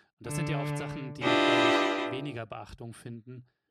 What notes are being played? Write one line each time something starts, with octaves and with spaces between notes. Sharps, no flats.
D3
D4 E4 F4 G4 B4 D#5